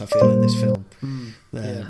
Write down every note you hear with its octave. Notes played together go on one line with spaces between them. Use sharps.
D5
A#2 G3 A#3 C5